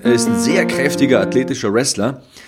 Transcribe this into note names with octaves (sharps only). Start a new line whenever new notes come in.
A#3
A#3
F3
F3
G2
F3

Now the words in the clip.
Er ist ein sehr kräftiger, athletischer Wrestler